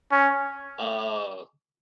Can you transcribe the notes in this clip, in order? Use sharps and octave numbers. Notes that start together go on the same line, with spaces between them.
C#4